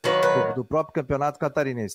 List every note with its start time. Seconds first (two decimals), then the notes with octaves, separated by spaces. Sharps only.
0.04 D#3 F#3 A#3 B4
0.23 B4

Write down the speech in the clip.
do, do, próprio campeonato catarinense.